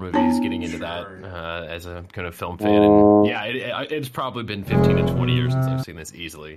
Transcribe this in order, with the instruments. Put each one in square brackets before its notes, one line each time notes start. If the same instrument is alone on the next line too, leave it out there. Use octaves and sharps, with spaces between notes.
[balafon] B3 C#5 A5 [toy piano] D4 E4
[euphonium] G#2
[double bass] F1 G#3
B2
C3